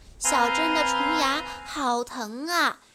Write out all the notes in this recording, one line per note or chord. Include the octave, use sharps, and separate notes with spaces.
C4 B4 F5 G#5 A#5 C6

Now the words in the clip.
小珍的虫牙好疼啊，